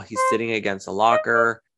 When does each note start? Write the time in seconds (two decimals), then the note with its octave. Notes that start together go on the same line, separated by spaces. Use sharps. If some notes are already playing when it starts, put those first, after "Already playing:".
0.17 C5
1.11 D#5
1.35 D5